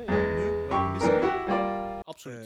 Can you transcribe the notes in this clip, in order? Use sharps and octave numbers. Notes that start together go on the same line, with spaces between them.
E2 G#3
F#2 G4 C#6
D#3 E3 D4 A#4
E4 F#4 G4 F#5
G3 A#3 F4 D5